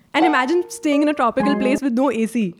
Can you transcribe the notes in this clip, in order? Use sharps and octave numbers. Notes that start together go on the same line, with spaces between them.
A#4 F#5 A5
D5
F#3 G#3 G#5 C6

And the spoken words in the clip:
And imagine staying in a tropical place with no AC.